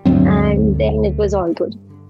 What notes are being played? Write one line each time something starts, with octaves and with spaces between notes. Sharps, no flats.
D2 G2 F#3 C4